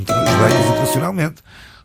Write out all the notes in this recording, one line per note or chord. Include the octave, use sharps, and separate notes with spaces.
E5
C3 F3 F#4
F#3 D#4